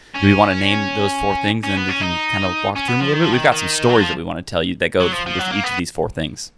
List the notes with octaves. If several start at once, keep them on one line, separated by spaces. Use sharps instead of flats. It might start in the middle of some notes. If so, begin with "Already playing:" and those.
C#4
C#4
B3
C#4
D#4
C#4
B3
F3
D#3
F3
D#3
D#3
F#3
F3
F#3
F3
F3
F#3
A#3
B3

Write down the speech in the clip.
do we want to name those four things and then we can kind of walk through them a little bit? We've got some stories that we want to tell you that goes with each of these four things.